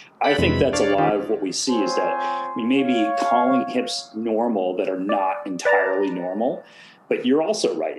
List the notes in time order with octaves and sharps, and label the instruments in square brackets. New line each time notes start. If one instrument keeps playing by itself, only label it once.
[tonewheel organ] A4 D5 F#5 G5 B5
F2 C3 E3 G#3 B5
D4 C#5 D5 F5
D#3 C#4 D#4 F4 G4
[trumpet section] C4 F4 C5 C#5 G#5
C#5 F5
[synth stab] D5
B4 D5 A5 A#5